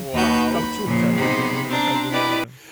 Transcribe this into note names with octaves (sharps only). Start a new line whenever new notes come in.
D#2 D#4 F#4 B4 G6
B5
A#2 C#3 F3
C3 B3 D#4 G#4 C5 B5
C4 D4 A#5
E4 G4 B4 D5 D#5